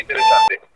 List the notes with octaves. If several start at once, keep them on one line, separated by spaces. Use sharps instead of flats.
A5